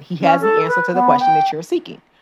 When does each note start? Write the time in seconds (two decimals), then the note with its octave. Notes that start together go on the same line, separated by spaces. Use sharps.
0.21 C#4
0.41 A4
0.67 B4
0.93 B3
1.20 G5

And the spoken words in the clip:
He has the answer to the question that you're seeking,